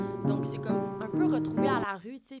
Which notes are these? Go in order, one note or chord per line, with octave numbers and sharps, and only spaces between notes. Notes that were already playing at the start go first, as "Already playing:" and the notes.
Already playing: G3
C#3
G3
D#3
G3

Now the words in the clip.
Donc, c'est comme un peu retrouvé à la rue, tu sais.